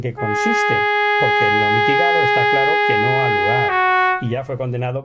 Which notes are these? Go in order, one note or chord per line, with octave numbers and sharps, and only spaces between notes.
G#4
F#4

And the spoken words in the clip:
qué consiste, porque el no mitigado está claro que no ha lugar, y ya fue condenado